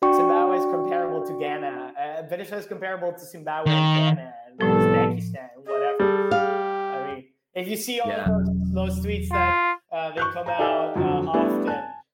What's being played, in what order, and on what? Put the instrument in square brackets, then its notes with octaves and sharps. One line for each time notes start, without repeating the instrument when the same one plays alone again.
[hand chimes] D4 F#4 D5 G5 C#6
[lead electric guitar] D#3
[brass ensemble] C2 A4 [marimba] A2 F3 [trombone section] G3 B3
[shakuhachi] G#4 [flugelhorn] D#5
[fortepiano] G3 [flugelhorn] A4
[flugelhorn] G4 [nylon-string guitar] F5
[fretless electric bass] E1 F#3 C#4
[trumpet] F4
[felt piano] C#6 F#6 G6
A#5 G6
D#4 G4 A4 D5 F5
F2 D3 F3 F#3
G3 A3 B3 D4 E4
G#5 A5 F#6